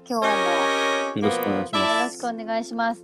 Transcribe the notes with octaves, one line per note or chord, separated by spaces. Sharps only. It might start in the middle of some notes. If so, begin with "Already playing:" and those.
C#4 G4 A#4 C#5 D#5
B2 F3 A#3 B3
E4 D5 E5 A5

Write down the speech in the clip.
今日もよろしくお願いします。よろしくお願いします。